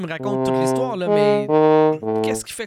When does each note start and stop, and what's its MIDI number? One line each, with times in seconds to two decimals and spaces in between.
0.20 0.93 48
1.07 1.43 56
1.49 1.92 51
2.02 2.34 45